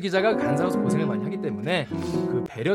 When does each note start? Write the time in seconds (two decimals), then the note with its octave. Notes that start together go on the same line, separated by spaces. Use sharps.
0.17 F4 G4
0.32 B3 C#4
0.41 D4
0.46 B3 C#4
0.59 A#3 C4
0.74 G#3 A#3
0.88 F#3 G#3
1.91 E3
2.02 F3
2.14 E3 F#3